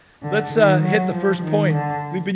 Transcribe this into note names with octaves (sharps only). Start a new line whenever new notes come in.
D3
D#3
F#3
F3
D#3
D3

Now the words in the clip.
let's uh, hit the first point. We've been